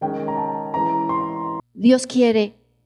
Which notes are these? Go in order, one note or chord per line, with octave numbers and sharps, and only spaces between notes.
D#3 G#3 C#4 G5
A#5
A5
E3 G#3 C#4 E4 A#5
C6